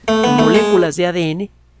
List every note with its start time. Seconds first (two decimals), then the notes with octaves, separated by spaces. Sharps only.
0.08 A3
0.24 B3
0.39 A3
0.55 G#3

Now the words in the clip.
moléculas de ADN